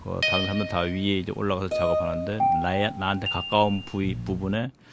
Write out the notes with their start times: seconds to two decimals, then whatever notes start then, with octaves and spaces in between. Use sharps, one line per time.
0.23 D#5
1.71 D#5
2.40 G5
3.26 F7
4.03 A#1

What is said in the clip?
그 다른 사람들 다 위에 이제 올라가서 작업하는데 나의 나한테 가까운 부위 부분에